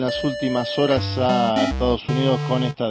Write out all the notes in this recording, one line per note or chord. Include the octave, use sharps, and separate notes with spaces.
D5
G2
G3
C4 C#4 E5
C2
D3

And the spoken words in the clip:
las últimas horas a Estados Unidos con esta